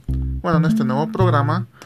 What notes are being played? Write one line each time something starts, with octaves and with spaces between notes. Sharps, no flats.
C2
E3
A3
A#2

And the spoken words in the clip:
bueno, en este nuevo programa,